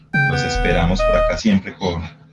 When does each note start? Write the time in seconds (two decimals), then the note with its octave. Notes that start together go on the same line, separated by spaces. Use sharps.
0.14 C#3 G5
0.32 B3
0.55 D#1
1.00 D#5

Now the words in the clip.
los esperamos por acá siempre con,